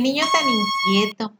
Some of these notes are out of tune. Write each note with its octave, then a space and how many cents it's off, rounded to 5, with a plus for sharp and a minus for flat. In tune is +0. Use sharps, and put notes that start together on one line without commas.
C#6 -20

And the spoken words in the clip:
niño tan inquieto,